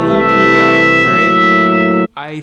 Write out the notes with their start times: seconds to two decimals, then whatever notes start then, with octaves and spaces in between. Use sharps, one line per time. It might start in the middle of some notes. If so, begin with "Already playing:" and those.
Already playing: C2 C3 E3 A3
0.10 E5
1.04 A2 F#3 A#3